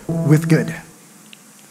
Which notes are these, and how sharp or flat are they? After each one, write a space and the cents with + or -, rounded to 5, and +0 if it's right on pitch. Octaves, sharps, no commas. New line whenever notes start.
E3 +0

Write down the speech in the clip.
with good.